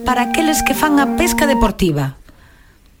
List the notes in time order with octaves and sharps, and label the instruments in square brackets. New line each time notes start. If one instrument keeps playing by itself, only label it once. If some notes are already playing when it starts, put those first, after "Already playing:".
Already playing: [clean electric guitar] A#3
[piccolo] G5
[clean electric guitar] G3 [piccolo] A#5
[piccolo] F5
[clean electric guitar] A#3 [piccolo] F5
[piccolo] G5
A#5
A#5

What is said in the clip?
para aqueles que fan a pesca deportiva?